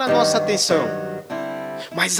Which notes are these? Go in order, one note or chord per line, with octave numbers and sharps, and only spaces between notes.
G2 D#3 F#3
G2 D#3 F#3
D3 G3 C4 E4
E4